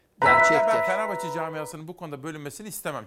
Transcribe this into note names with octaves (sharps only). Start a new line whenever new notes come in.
B4 E5 A#5 B6